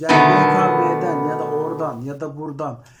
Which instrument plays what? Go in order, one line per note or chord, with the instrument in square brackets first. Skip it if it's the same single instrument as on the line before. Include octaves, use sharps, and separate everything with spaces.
[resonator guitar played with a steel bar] B2 D3 D#3 A3 B3